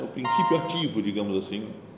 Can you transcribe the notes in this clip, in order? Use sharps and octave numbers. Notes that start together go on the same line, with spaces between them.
F5 A#5 C6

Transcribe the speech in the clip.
o princípio ativo, digamos assim.